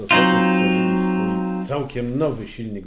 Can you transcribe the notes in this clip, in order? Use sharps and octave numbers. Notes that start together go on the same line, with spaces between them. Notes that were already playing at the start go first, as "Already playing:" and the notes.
F#3 C4 D#4 F4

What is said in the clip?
ostatni stworzyli swój całkiem nowy silnik